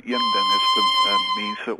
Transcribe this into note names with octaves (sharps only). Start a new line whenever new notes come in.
C6